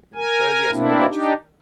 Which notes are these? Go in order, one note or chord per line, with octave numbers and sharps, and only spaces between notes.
A#4 G#5
B2 A#3 C4 D4 E4
D4 D#4 G4